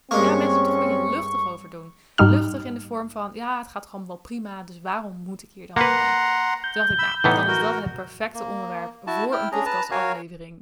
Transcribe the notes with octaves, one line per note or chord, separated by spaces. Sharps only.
G2 G#3 A#3 C4 C#4 C#6
G#2 G3 D#4 F6
A#3 B4 F#5 A#5 C6
G6
B5 E6
A2 E3 B3 D#4
F#4 A#4
A#3
E4 F#4 A5
E4 G5 F6
C#4 D4 G#4 A#5
B4 A5 A#5
F#4 A#4 C#5 F5 G#5